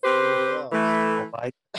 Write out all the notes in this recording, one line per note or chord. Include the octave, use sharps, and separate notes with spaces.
C4 G4 B4 C5
E3 A3